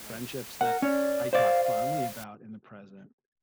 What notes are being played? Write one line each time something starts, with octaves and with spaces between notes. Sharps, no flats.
A#4 F#5
C#4 D5
C5 D5 F5
F5